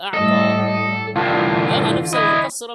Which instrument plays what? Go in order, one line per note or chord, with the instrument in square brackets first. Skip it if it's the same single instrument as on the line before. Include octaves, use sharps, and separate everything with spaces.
[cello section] A2 G3 [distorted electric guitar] A4 [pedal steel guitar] D#5
[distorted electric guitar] C2 A2 [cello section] D3 E3 [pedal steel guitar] F4 [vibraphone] A5
[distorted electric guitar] E4 D#5 [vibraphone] B5